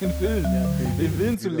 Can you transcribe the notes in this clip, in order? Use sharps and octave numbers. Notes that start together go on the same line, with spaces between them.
D2
D2
F#3
D3
G2
G2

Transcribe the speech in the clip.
den Willen, ja. Den Willen, Willen, zu genau.